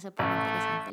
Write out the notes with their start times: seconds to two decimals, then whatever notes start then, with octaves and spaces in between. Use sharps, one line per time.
0.19 A1 A3